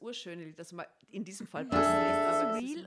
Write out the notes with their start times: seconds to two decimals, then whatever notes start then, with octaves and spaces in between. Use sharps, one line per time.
1.72 D4 G#4 A4 E5